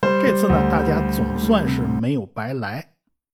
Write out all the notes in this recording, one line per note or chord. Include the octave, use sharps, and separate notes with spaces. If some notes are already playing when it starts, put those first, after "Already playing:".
G3 C5
G3
D2
G3
G3
D2
G3
C3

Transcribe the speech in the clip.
这次呢，大家总算是没有白来。